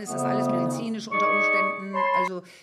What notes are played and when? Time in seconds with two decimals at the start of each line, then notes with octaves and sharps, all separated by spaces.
0.07 F2 C#3 A3 B3
1.11 D#4 G#4 D5 C#6
1.93 C#5 A5 B5 C6